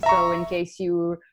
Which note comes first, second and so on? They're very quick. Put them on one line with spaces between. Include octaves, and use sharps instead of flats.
E5 A#5 C#6